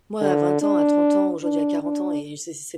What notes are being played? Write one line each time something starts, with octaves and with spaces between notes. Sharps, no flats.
D3
D4
D4
D4